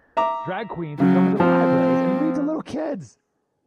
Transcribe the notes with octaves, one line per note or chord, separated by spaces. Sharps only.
E5 A#5 D6
C#3 F#3
F3 C4